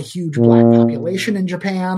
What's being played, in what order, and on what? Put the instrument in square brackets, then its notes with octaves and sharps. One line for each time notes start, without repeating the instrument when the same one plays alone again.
[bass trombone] A#2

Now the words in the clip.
huge black population in Japan.